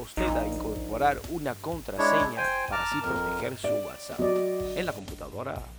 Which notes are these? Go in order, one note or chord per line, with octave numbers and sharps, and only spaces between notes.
A#1 D#4
G#3 D4 E4 C#5
C5 G5 G#5
A5 A#5 D6 F6
F2 A#4
D5
F#3 D5 D#5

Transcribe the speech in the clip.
usted a incorporar una contraseña para así proteger su WhatsApp en la computadora,